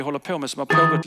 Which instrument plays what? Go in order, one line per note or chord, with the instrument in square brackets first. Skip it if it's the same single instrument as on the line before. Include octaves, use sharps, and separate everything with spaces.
[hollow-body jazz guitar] D#3 E3 G#4 [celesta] D#6 A6